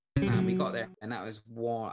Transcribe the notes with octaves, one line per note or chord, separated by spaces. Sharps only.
C#3
G3
A#2
F#3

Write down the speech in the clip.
And we got there, and that was one.